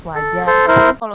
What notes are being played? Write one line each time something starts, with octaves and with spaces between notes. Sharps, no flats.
A4
A4 C5
E4 A#4 C5